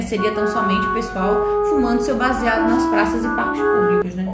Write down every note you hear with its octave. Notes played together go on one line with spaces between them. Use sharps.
F#4
G#4
F#4
G#4
F#4
D4
E4
D4
F#4
G#4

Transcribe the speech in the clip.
seria tão somente o pessoal fumando seu baseado nas praças e parques públicos, né?